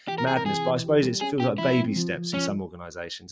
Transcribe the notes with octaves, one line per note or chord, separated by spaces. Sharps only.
E3 G4
A#4
C3 G#4
A#4
E3 G#4
E3
G4
G3
C#4 G#4
C#4 G4
F3 E4
C4
F3
F3
F3 C#4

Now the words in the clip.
madness. But I suppose it feels like baby steps in some organisations.